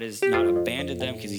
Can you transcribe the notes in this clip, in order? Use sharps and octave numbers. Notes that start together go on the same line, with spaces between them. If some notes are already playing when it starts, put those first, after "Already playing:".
G4
F2 F4
F2
F2
A2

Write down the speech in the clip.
has not abandoned them because He